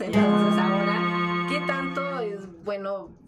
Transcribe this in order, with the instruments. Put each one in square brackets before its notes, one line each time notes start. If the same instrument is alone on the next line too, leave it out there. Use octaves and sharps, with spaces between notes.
[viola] F3 C#6 [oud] G#3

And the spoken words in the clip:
Entonces, Claro. ahora, ¿qué tanto es bueno